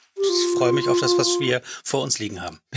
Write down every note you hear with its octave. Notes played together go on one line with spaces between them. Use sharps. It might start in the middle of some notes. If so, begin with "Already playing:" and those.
G4
F4